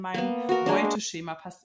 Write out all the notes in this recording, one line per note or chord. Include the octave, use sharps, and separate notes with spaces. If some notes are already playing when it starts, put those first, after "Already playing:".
A#3 B3
F#4 A#4
G#3 A#3 D4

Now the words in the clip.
mein Beuteschema passt.